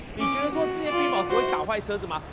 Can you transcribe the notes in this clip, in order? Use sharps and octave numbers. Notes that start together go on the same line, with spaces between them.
C#4 D6
F#4
F4 D5
F#4 C5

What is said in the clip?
你觉得说这些冰雹只会打坏车子吗？